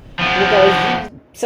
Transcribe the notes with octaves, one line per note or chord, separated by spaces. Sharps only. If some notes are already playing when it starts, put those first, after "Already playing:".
F3 B3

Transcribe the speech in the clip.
Um cara de